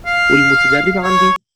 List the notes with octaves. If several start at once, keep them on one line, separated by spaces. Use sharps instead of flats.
F5
C#5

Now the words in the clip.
والمتدربة عندي